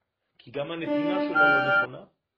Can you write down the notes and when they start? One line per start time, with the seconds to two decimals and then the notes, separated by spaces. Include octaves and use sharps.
0.84 D4 D5
1.36 D5 G5 F6